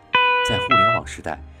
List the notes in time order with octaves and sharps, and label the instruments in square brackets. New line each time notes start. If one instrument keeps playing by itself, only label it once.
[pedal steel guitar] B4
E5